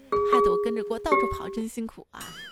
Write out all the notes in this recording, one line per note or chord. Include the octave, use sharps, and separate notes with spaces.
G#4
G#4
G4